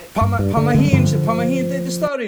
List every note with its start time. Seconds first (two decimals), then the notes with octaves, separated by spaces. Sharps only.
0.21 G2
0.39 G2
0.57 D3
0.74 D3 G#3
0.85 G3
0.92 G2 D3 F3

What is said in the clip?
Pan mae pa ma hi'n ma hi deud y stori